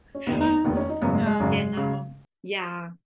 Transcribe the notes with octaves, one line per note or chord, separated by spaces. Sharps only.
C#4
F1 D#2 D#3 B3
F1 D#2 D#3 B3
C#4
D#4
G#1 F#2 C#3 B3
G#3
G#3
G#1 F#2 C#3
C#3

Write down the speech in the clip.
Krass, ja. Genau, ja.